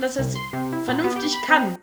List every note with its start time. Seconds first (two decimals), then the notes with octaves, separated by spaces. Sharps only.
0.19 C2
0.35 C6
0.53 C3
0.73 E4
0.89 A#2
1.04 B3
1.16 G4
1.32 B5
1.48 C4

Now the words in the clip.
dass er es vernünftig kann.